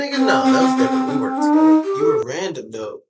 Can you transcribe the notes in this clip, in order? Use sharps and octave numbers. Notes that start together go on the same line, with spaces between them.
C4
C4
C4
C4
C4
D4
C4
D4
D#4
G4
A4